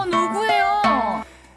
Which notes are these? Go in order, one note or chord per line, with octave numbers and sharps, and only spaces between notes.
A3
F5
A3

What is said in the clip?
어, 누구예요?